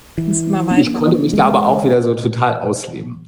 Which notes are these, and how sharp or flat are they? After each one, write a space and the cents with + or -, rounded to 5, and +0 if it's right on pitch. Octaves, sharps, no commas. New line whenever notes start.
E3 -10
A#3 +40
G#3 +10